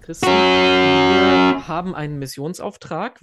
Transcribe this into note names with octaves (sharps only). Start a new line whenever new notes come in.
C#4 F#4